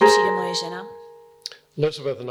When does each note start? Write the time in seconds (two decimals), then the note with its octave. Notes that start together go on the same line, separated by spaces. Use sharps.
0.01 G#4 A#4 C5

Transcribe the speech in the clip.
přijde moje žena. Elizabeth and